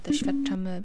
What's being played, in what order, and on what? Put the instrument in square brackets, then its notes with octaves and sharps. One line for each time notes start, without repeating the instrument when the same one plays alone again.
[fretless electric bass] D4
A#3
C#4